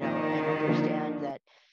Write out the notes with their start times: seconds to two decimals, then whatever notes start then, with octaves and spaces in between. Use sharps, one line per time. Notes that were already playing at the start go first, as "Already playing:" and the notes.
Already playing: G#2 D#3 F3 A#3 D4 G4
0.68 D3 F3 A#3 D4